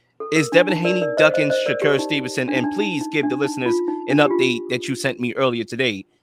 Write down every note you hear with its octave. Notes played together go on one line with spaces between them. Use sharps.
A4
A#4
D4
D#4
A#4 D5
A#4 D5
C5 D#5
C5 D#5
C5 D#5
A#4 D5
G4
D#4
D#4
D4
D#4
D4
D#4
D#4
D4
D#4
F4
D#4
D4
G4
F4